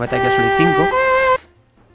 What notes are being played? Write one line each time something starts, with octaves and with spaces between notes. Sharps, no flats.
G4
C5